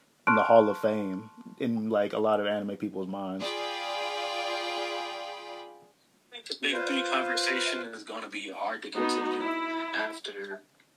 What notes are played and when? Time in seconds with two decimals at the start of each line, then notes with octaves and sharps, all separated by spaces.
0.27 A5 C6 C#6 F6 F#6 D7
3.39 F4 G#4 D5 G5 B5
6.73 F4 B4 C5 F5
8.96 B3 D#4 F#4
9.40 E4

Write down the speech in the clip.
in the Hall of Fame in like a lot of anime people's minds. I think the big three conversation is to be hard to continue after